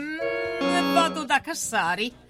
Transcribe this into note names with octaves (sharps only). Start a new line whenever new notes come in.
E4 A#4 C#5
E2 F#3 C#4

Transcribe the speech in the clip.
Mm, vado da Cassari.